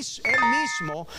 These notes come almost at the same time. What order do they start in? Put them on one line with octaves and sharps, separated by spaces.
C#7 C7 A6 D#6 A#5